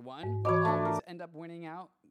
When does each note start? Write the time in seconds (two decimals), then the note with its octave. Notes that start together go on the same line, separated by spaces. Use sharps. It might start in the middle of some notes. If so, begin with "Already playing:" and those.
0.23 G#2
0.45 E3 F#4 C#5 D#5 B5 D6
0.65 A3 D4
0.85 A#4